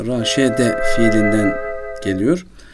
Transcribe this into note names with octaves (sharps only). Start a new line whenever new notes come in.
G#4 C5 E5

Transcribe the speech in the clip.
Raşede fiilinden geliyor.